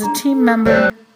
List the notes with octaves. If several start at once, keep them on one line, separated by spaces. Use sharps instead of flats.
D4 A#5 D6
A4
G3 C4 C#5 A5 E6 F#6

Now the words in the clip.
a team member